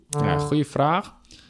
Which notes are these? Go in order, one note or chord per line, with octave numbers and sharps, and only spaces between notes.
D3